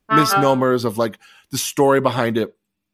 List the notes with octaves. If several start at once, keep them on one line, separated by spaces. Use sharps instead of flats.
A3
G3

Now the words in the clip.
misnomers of like the story behind it.